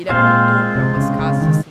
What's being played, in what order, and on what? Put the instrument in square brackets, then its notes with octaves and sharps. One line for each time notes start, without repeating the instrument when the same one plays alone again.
[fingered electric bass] A#2 [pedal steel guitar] G#3 C4 F4 C5 F5
[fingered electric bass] C3
C#3
C#3
D#3